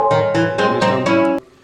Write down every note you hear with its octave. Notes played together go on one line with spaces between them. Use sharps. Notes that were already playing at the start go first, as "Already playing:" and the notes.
Already playing: A4 C#5 G#5 C6
D#3
E3
G#3 C4
C4 D#4
C#4 E4